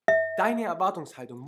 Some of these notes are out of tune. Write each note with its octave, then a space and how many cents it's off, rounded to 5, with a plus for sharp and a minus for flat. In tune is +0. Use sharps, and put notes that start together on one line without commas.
E5 -25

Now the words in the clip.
deine Erwartungshaltung.